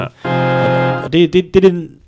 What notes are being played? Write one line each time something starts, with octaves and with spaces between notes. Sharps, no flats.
C3 F3 D#4 F4 G#4 C5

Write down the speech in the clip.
ja. Og, og det, det, det, er den,